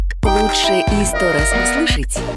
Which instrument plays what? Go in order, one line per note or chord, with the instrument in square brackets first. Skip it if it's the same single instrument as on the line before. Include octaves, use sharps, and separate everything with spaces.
[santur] D#4 G4 [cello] G5
[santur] E4
[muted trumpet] A#4 [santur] D5 D#5 F5
[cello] B3 [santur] D5 F5 F#5